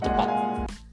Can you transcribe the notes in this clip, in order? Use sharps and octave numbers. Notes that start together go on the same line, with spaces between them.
C2 A#2 G#3 D#5 F#5
F5 G#5